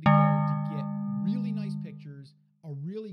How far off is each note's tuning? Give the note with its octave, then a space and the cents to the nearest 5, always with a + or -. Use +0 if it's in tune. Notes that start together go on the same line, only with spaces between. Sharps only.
D3 +40 G#3 -40